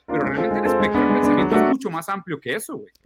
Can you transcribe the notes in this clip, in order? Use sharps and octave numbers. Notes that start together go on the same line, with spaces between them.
A#3 D4 F4 A#4
G#3
C4 F4 A4
G#3
C4 F4 A4
G#3
B3 D4
G#3
B3 D4
F#3
A3 D4 F#4